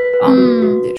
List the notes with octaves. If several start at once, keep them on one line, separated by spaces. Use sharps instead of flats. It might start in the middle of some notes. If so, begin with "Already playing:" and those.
Already playing: B4 B6
B4
F#4
F#4